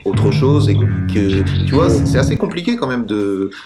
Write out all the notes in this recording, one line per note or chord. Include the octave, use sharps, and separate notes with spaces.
G#2 D3 D#3 A3
F#2
F#1 F#2
D1 E2 B2 C#4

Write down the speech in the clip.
autre chose et que tu vois c'est assez compliqué quand même de,